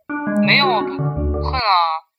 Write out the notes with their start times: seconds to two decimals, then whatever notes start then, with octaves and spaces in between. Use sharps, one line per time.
0.09 D4
0.27 G#3
0.45 D3
0.63 F#4
0.81 C#4
0.99 D3
1.17 D2
1.34 D3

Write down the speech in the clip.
没有，不不恨啊。